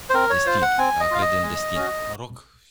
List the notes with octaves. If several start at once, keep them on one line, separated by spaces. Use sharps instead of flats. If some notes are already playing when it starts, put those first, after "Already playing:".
C5
C4 A#4
C#5
F4 C5
F#5
C4 G#5
D#5
F4 F5
D#5
G#3
C#4 F#4